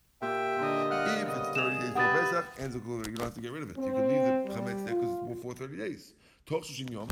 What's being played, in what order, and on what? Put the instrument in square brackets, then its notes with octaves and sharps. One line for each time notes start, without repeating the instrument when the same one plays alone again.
[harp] A#2 G4 [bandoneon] E5 G5
[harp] A#2 D3 [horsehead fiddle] D4 D#5
[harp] G3 F5 [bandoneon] F#5 F6 F#6
[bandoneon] C#3 B3 [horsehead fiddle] D#5
[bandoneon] G#4 [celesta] E7 F7
[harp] G4 [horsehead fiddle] B4 E5 [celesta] F#5 D#6 A6 [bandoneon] G5
[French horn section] C4
G3
F4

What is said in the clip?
If it's 30 days before Pesach, and you don't have to get rid of it. You could leave the chametz there because it's before 30 days.